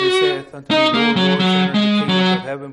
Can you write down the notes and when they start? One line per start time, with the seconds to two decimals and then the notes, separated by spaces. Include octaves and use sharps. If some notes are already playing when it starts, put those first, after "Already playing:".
Already playing: F#4
0.71 D#4
0.94 A#3
1.16 F#3
1.40 F#3
1.74 G#3
2.09 F#3